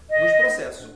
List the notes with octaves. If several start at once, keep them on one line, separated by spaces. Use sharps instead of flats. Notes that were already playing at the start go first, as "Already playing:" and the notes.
D#5